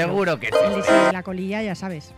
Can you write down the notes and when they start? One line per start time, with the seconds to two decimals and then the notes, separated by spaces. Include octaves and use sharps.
0.52 A#4 C5 D#5
0.87 D#3 C4 E4 D#5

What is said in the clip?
Seguro que es este. si la colilla, ya sabes.